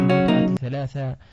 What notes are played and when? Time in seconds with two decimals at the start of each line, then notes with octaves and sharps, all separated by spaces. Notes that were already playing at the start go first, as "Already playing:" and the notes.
Already playing: F#2 C#3 F#3
0.09 C#4 F#4
0.28 A#3 D#4